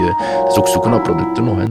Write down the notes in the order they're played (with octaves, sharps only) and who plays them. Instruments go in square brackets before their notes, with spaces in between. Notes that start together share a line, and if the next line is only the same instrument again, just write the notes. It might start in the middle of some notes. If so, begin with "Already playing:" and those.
Already playing: [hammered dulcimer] D#4
A#2 F#3
E4